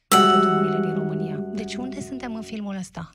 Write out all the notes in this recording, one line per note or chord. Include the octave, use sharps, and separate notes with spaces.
F#2 G3 G#3 G4 F#5 E6